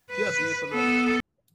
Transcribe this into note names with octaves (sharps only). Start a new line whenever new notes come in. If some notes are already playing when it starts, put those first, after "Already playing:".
B4
B3 A4